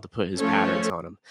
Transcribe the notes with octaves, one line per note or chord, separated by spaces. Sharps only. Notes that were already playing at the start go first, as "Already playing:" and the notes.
F3 A3 C#4 A4 C#5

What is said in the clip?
to put his patterns on them.